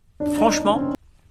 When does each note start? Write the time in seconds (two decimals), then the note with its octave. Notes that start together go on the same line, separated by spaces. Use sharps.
0.20 D4
0.38 D#4
0.53 D4
0.65 C#4
0.76 C4